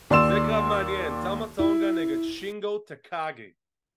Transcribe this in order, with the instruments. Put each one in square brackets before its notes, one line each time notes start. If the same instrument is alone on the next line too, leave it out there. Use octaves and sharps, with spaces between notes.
[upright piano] D#2 D5 C6 E6 E7
E4